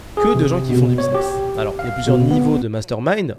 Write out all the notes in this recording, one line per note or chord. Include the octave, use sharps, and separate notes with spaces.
G#4
C3
B2
C#5
G4
F5
B2
B3